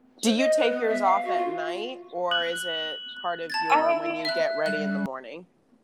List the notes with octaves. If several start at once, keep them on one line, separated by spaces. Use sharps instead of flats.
C5
D#5
B4
B3
E5
F5
F#4
F4
F#6 F#7
A5 G#6 A6
E6
E5 F#6
G3 F#6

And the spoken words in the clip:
do you take yours off at night, or is it part of your I when you get ready in the morning?